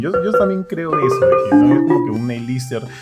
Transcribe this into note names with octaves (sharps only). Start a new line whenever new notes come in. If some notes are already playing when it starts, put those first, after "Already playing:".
B4
B4
A4
G4
A4
C5
A4
D4
E4
F4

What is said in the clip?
Yo, yo también creo eso, de que no es como que un A-lister.